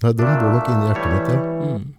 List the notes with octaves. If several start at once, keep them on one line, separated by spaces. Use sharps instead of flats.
A#2 A3 D4 E5
E3 G3 C#5